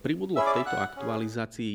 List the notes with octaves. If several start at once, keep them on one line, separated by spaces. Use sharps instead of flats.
C#4 E4 G#4 E5 E6
D5 D6
E5 E6
F#5 F#6
C#4 G#4